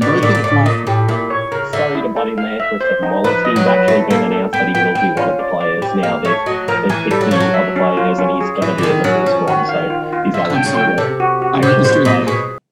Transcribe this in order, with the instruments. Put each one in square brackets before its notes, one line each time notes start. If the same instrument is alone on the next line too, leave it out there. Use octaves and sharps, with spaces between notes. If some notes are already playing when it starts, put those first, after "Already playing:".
[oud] B2 [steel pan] D5
[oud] A#2 [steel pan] D5
[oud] A#2
[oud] A2 [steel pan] D5
[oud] A#2 [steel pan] D#5
[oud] A2 [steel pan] G4
[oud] A#2 [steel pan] E4
[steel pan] C#5
[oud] C#3 [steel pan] A#4
[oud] D3 [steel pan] E5
[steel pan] E4
A4
F5
E5
C5
D#4
[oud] F3 [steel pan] B4
[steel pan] D#5
[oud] F#3
[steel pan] B4
[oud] A3 [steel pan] E4
[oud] A#3 [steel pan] A4
[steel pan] A4
[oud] B3 [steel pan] G5
[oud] B3 [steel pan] G5
[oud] C4 [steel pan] G5
[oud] C#4 [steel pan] F4
[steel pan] D5
D5
[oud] C4 [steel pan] G4
[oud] A#3 [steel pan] F5
[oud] A3 [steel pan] C#5
[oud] F#3 [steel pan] D#5
[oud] F3 [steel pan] A#4
[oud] E3 [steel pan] G#5
[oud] G3 [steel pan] A4
[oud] F#3
[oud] F3 [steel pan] C#5
[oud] F#3
[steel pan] E5
C#4
F4
C#4
G#4
[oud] E3 [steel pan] E4
[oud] D3
[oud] D#3 [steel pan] G#4
[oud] F#3 [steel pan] C#4
[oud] F3 [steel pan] C#4
[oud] D#3 [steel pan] F#4
[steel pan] F5
F4
F4
[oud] D3 [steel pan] E5
[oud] D3
[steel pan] G5
[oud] C#3
[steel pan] G5
[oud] C3 [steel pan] A4
[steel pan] F#4
F#4
[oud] C3 [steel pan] C5
[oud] B2 [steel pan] C5
[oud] A#2 [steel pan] D#5
[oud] B2 [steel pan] G#4